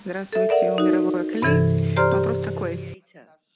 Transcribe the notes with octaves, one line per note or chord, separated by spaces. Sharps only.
A4 E5
A#4 D5 E5 F#5
D#4 F#4
G2 C3 E3 A4 G#6
G4 C5 D5 A#5 C6 F6
G4